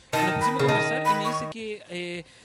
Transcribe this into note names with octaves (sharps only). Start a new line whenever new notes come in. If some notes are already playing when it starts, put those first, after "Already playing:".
D#3 A5
B5
C#3
D#3 A5
B5
C#6